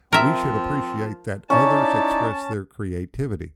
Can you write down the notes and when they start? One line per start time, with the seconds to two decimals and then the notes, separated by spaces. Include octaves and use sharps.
0.13 F3 C4 A#4 E5
1.50 C#4 D#4 E4 D5 A5